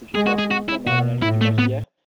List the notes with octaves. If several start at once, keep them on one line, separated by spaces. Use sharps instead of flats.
G#3 G#4
F#4
G#4
F#4
E4
B2 F#4
A2 E4
A3
B3